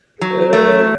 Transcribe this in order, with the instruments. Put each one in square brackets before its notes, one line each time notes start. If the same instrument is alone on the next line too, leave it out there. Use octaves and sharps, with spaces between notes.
[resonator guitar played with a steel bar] F#3
A3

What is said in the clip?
é...